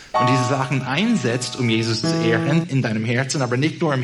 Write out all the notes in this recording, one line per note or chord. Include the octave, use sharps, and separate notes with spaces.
D#5 F#5 A5 C#6
E3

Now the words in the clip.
und diese Sachen einsetzt, um Jesus zu ehren in deinem Herzen, aber nicht nur im